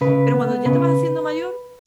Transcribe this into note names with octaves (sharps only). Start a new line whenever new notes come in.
C#3 B4
B3
C#3 B4